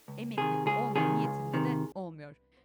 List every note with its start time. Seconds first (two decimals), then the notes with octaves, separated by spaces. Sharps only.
0.08 C#2
0.37 C3 D#3 G#4
0.66 C#2 G#4
0.95 C3 D#3 G#4
1.24 C#2
1.54 C3 D#3